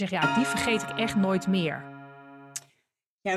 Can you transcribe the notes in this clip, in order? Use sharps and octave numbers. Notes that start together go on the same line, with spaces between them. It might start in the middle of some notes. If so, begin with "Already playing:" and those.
C#3 A#5 F6 D#7 F7